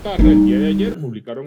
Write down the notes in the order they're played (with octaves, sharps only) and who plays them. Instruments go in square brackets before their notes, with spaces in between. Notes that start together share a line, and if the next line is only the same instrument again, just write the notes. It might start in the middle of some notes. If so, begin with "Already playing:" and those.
[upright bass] G3 D#4